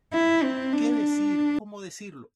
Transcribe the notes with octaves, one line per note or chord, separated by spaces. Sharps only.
E4
C4
D4